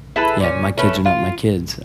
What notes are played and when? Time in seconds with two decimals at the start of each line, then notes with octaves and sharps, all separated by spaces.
0.16 E4 G#4 A4 B4
0.40 A#2 C#4
0.77 A3 C#4 B4
1.05 F4